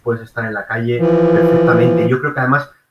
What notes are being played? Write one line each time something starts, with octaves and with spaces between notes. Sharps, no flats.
E3 F3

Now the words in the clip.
puedes estar en la calle perfectamente. Yo creo que además